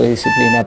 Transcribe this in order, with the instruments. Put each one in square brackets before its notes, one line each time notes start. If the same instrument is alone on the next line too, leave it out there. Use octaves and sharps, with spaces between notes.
[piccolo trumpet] A5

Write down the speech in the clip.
disciplina,